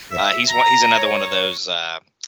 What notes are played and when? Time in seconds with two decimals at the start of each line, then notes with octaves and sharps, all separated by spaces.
0.11 E5
0.49 A#5
0.97 C#5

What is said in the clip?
Yeah. Uh, he's one, he's another one of those uh,